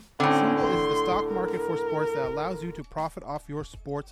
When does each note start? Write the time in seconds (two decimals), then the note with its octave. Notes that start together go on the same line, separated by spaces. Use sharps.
0.20 A2 D3 C4 C#4
0.64 C6
1.29 A#4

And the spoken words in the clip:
SimBull is the stock market for sports that allows you to profit off your sports